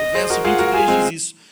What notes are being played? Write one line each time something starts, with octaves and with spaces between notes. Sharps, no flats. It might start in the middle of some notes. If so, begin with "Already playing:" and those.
Already playing: D#5
G#4 C5
F#4 A#4
F4 G#4 F#5
F#4 A#4
F4 G#4 G#5
G#3 C4